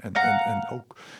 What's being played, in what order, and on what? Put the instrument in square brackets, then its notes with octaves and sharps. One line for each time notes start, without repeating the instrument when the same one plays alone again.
[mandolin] F5 F#5 A#5